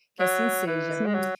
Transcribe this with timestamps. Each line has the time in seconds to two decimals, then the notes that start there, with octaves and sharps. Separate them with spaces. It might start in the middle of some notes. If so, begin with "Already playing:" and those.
0.20 F#3
0.67 E3
1.06 G#3
1.14 F#3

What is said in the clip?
Que assim seja. Sim.